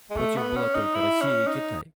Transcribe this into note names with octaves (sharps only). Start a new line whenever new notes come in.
G#3
A3
B3
C#4
D#4
E4
C#4
D#4